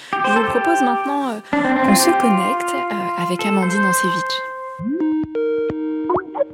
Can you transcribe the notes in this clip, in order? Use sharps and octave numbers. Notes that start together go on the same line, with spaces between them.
G4
C5
A4
G4
D4
C4
C4
F4
G4
F4
A4
C5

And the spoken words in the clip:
Je vous propose maintenant euh, qu'on se connecte euh, avec Amandine Ancevich.